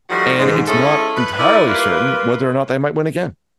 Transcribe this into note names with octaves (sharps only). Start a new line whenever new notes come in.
D#3 F3 G3 A3 F#4
G#2
G#3 C#4 E4 F4 G#4 A4
B4
D#4 E4 A#4 D5
G3 A#3 F4 B4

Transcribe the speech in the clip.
and yeah. it's not entirely certain whether or not they might win again.